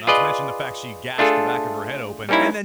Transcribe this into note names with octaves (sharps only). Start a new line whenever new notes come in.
F4 G#4 B4 D5 D#5
A3 D4 F4 G#4 A4
G3 A#3 C#4 D#4 E4